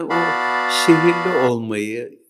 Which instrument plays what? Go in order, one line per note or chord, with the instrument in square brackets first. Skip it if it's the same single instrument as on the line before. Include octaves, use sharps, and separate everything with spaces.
[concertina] B3 F#4 D5 F5 A5 B5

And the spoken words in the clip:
o şehirli olmayı,